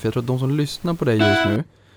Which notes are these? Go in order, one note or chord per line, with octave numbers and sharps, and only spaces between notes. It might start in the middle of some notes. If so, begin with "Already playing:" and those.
E4 F#5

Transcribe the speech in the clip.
För jag tror att de som lyssnar på dig just nu